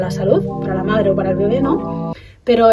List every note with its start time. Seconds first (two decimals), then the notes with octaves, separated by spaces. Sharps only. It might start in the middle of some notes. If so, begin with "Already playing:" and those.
Already playing: C3 D#3 G3
0.46 D#3 G3 C4 F4
1.64 E3 A3 C#4 E4 G4